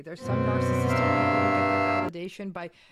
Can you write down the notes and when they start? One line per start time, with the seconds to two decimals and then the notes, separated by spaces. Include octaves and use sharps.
0.23 F#2 B2 C4
0.89 G2 A#3 E5 F5